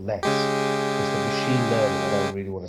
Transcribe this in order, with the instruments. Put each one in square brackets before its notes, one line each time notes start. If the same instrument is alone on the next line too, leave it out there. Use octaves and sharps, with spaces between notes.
[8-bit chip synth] C#3 G#3 G4